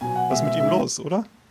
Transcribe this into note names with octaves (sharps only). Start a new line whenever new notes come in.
B2 F#3 G#5
F#5
B2 G#3 E5
E5
D#3 G#3 E5